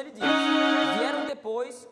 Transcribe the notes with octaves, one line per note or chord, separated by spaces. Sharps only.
C#4 D#4 F#5